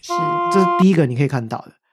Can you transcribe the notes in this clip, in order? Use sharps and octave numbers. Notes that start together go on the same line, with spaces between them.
F4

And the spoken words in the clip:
是这是第一个你可以看到的。